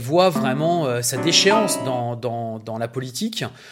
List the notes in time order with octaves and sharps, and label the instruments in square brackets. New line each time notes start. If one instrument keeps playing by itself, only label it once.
[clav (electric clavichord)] C3 [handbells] A3
[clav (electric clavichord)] C3 F#3 D4
[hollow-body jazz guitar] C#4 D#4 E4 [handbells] A5 D#6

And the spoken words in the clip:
voit vraiment euh, sa déchéance dans, la politique